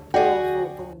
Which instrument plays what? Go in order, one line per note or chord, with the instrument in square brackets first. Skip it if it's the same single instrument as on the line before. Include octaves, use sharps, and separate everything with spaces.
[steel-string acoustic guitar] F#4 G#4 [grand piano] D5 G5